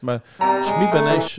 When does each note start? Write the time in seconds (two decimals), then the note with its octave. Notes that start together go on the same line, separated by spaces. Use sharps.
0.40 G3 A#5
0.66 G#3
0.92 A3
1.10 E3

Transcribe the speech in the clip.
Maar Smibanees...